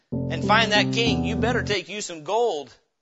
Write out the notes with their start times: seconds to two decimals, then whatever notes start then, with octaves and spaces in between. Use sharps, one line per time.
0.12 F1
0.43 G3
0.75 C3
1.06 E2
1.37 F1